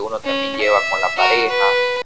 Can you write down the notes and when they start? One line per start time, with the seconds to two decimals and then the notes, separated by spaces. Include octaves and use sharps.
0.24 C#4
0.62 E5
1.17 F#4 A#4
1.48 B4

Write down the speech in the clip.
uno también lleva con la pareja,